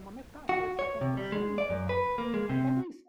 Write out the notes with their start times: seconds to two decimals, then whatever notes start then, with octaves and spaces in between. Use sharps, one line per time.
0.49 F#4
0.79 C#5
1.01 C3
1.17 G3
1.32 G#3
1.58 D5
1.70 F#2
1.89 B4
2.18 A#3
2.34 G#3
2.49 C3